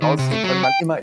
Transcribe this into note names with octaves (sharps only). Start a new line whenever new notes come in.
D#3
C3
A3
F#3
G5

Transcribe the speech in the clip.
rausziehen können, wann immer